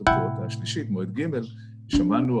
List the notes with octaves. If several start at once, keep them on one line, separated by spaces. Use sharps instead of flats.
A2 C3 E4 F#5 G5
D4 F4